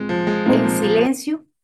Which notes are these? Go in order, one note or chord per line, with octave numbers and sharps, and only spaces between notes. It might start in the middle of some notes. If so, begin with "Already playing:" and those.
Already playing: G#3 C4 F4
F3
G#3
A#2 G#3 A#3 C4 D#4 C5
F3
F3